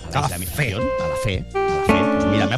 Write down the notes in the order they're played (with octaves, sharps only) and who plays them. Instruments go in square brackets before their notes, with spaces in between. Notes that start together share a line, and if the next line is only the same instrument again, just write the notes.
[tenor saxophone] C5
G4
[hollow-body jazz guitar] A3 C#4 [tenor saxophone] D4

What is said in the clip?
la A la islamización, a la fe, a la fe. Pues mira, me ha